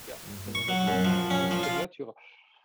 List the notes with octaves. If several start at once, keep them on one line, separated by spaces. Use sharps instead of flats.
C#6
F#3
F#2
F3
C#4
F3
F4